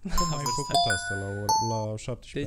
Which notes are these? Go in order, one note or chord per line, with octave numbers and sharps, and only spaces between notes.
C6
B5
F5
F#6
A5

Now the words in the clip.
Cum la ai vârsta făcut aia. asta la, ora, la 17 ani?